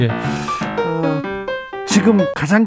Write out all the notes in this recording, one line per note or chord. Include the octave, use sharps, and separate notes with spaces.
A#1
D2
D6
G#1
A#4
C#4
G3
C5
G4
G2
C#5